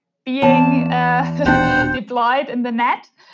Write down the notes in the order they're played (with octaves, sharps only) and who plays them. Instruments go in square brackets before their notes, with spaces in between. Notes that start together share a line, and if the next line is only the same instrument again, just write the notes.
[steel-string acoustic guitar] E2 A5
[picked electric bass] D#1 B2 D4 [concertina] C5 F#5 G5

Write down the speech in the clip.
being uh, deployed in the net.